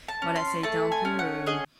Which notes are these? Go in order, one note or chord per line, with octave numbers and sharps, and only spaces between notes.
A5
C#4
C6
A3 A5
G#5
C#4
F#5
G#4 D#5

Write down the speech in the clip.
voilà ça a été un peu